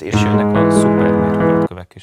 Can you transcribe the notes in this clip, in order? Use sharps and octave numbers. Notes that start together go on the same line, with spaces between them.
G#2
G#3
E3
G#3
B3
E3
E3